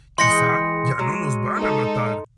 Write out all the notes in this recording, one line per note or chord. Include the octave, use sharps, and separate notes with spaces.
E3 G#3 G5 C6 A#6 C#7
F#3 G#3
D#4 A4